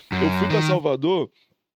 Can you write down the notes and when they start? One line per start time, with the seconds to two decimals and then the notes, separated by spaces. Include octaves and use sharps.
0.12 F#2
0.50 D#3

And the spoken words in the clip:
Eu fui pra Salvador,